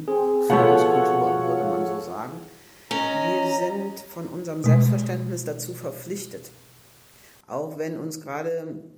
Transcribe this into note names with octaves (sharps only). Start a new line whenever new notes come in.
C4 G#4
B2 F3 B3 F4 A4 C#5 F#5
C#4 D#5 A#5
B2 G#3